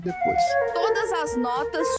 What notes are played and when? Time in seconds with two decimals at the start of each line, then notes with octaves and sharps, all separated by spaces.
0.08 F#5
0.21 F5
0.34 F5
0.48 C#5
0.61 A#4
0.71 A#4
0.80 A4
0.91 A#4
1.73 A#4
1.80 C5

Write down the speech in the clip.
depois. Todas as notas